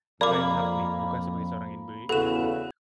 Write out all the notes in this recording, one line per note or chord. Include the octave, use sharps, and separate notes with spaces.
F2 A#3 D5 F5 A#5 B5 D6
E2 C#3 F#4 A4 B4 E7